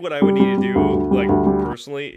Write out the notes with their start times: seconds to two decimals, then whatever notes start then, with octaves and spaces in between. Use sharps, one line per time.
0.22 G3
0.40 G3
0.58 G3
0.75 D2
0.93 D2
1.11 G3
1.29 D2
1.47 G3